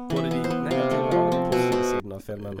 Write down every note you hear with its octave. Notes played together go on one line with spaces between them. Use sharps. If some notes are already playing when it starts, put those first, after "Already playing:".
Already playing: B3
E3
E5
B3
C5
B3
C3 F5
A3
F3
C4
B2 E5
B2 C5